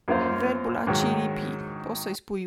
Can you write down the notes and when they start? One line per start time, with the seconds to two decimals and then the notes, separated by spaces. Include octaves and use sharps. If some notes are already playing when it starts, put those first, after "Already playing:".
0.08 F#2 F3 A#3 F4 C5
0.87 G#2 D#3 F#3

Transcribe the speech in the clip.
verbul a ciripi. Poți să-i spui